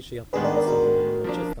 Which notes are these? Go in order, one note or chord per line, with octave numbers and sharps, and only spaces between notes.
D#3 G#3 B3 D4 G#4 B4
A#4 D5
A#4 D5
F#4 A#4
F3 A#3 D4